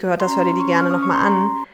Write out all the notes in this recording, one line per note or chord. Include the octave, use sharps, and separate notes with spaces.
C6
C#4 A#5
C6
C#6
F6
D#6
C#6
C6
A#5
C6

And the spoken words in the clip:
gehört hast, hör dir die gerne nochmal an.